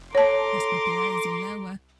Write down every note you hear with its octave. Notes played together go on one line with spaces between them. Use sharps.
A4 C#5 A5 A#5 C6 D6